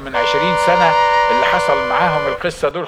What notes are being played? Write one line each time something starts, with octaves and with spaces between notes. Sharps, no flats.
B4 D5 A#5 C6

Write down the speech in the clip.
من عشرين سنة اللي حصل معاهم القصة دول